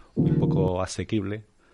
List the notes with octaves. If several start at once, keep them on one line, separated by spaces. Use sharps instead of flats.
D#2 C#3 F3 A#3